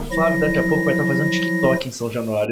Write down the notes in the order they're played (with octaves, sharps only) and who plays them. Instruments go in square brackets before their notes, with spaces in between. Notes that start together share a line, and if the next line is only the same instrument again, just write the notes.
[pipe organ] F3 F#3 E4 A#6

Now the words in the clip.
O Flávio daqui a pouco vai estar fazendo TikTok em São Januário.